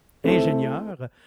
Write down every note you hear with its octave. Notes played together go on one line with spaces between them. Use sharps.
A3 C4 E4 A4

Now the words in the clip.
Ingénieur